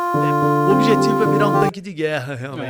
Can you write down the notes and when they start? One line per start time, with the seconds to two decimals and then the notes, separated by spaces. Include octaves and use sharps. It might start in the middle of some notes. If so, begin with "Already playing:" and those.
Already playing: F4
0.14 D3
0.42 D3
0.70 C4
0.97 G3
1.25 D3
1.53 D3 G4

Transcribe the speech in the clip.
é- o objetivo é virar um tanque de guerra realmente.